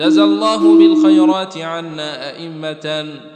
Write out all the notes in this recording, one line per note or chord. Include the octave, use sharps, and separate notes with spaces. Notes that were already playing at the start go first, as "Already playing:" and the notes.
D#4
E4
E4
D#4